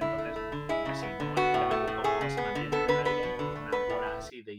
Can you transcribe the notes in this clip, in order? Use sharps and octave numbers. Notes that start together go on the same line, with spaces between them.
D3 E4
A3
A3
D3
G#3 E4
C#3
B3
D3
B3 F#4
A2
A3
A2
A3 G#4
C#3
B3
D3
B3 A4
D3 B4
B3 B4
B2
D3
A3
B3 B4
A2
A3